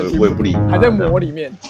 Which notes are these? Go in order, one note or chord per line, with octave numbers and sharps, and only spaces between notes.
F#3
C#3
F#2
G#2
C#3
C#3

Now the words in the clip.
我也不理他，还在模里面，